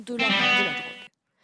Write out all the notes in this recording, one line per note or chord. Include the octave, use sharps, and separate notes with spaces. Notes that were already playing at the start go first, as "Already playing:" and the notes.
C4
G3
B3